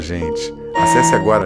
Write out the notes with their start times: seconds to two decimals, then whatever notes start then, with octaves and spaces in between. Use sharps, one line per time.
0.22 A#4
0.75 E3 E4 C#5 A#5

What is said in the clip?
gente. Acesse agora